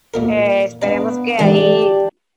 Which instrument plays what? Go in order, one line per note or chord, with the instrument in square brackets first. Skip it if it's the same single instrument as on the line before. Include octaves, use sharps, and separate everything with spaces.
[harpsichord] A#2 A#3 A#4
[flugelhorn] B3 [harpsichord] D4 F5 A#5
[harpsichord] G#2 D3 E3 [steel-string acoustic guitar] D4 [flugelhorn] G4